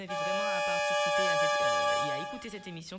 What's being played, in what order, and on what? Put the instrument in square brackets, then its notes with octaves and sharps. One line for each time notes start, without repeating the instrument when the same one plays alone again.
[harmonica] D5 G#5